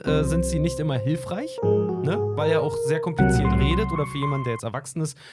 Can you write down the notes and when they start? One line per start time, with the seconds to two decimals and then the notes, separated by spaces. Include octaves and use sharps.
0.07 C2 C3 F3 C5
1.58 A#4
1.62 G#2 F3 G#3 G#4
1.89 F#4
2.14 G#4
2.41 A#4
3.19 C2 C3 F#3 F#5
3.45 C6
3.71 C6
3.96 C#6
4.23 C6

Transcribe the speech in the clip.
äh, sind sie nicht immer hilfreich. Ne? Weil er auch sehr kompliziert redet oder für jemanden, der jetzt erwachsen ist,